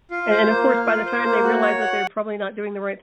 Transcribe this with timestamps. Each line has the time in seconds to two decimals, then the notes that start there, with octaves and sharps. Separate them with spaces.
0.11 F4
0.30 C5
0.49 A#3
0.68 F5
0.86 F4
1.06 C5
1.25 A#3
1.43 F#4
1.61 C#5
1.80 F#5